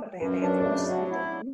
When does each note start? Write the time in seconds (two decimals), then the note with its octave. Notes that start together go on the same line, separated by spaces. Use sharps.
0.20 F#2 B4
0.42 D4 C#5
0.60 D5
0.65 C#3 E5
0.88 F#3
1.11 E4